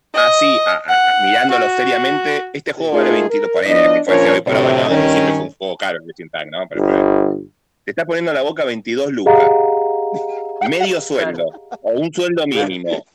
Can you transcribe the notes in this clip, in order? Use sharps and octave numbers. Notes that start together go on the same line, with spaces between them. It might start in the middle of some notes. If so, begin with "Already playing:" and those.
D#5
F#5
F#4
A3 D#4 F4 F#4 G#4 A#4
A#4
F3 B3 D4 E4 D#5
A#2 F3 C#4 D4 A#4 C#5
D2 A2 C3
G2 D#3 C#4
G1
G4 G#4 D#5 F5 F#5 A#5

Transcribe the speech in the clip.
así, a- a- a- mirándolo seriamente, este juego vale 22, ponele, que fuese hoy por hoy, ¿no? Sí, Siempre sí, fue sí. un juego caro el Genshin Impact, ¿no? Pero, Sí. pero- te está poniendo en la boca 22 lucas. Medio sueldo, o un sueldo mínimo.